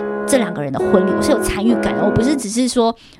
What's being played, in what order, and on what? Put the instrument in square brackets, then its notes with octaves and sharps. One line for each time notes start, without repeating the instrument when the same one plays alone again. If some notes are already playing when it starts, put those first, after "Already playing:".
Already playing: [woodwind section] C#2 C#3 E3 G#3 [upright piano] G#4
[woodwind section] C#2 C#3 E3 G#3 [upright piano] F#4
[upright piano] E4
F#4
F#4
[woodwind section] C#2 C#3 E3 G#3 [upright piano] E4
[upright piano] B3